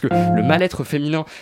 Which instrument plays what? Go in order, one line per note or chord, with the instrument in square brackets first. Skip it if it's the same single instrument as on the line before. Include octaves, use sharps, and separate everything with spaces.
[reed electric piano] G#2 F3 F5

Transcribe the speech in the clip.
que le mal-être féminin,